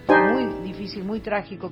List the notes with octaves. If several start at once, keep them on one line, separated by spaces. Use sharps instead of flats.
D4 D#4 G4 C5 G#5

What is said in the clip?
muy difícil, muy trágico